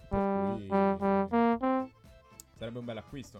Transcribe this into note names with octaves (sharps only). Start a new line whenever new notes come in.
G3
G3
G3
A#3
C4